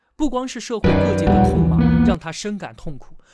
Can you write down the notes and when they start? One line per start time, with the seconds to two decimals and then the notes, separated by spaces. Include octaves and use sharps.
0.84 F#2 D#3 B4 D5
1.27 A#1 D#2 G3 F#5
1.55 E3
1.79 A#3 B3